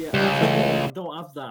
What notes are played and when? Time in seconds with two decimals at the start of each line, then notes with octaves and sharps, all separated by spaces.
0.14 C#2 G3
0.41 E3 A3